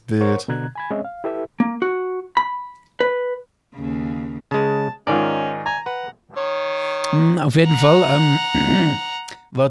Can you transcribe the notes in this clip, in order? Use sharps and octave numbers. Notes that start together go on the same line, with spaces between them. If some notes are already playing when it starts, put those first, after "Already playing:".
A#4 C5 C#5 F#5 C#6
B2 D3 A#5 F#6 G#6
G#5 B5 G#6
G#3 C4 C#4 C#5 D#5 E5
F5
E4 G4 A4 B4 E5
A#3
F#4
B5
B4
D#2 C#3
C#3 G#3 A5
G#2 D#3 C#4 F4 D5
G#5 A#5
B4 F#5
D#3 C#5
F#5 A#5